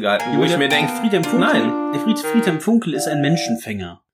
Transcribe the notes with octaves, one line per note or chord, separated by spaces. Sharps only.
A#3 G#5
G#4
B3 G5 A5
D4 F4
D#3 A#4
E4 D5 F5 F#5